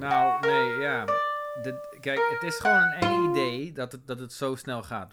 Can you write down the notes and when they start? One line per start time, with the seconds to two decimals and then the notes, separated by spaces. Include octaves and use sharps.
0.11 F#4
0.43 A#4
1.08 D5
2.17 A#4
2.65 F#5
3.02 F4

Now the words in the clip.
Nou, nee, ja. De, kijk, het is gewoon een eng idee dat het, dat het zo snel gaat.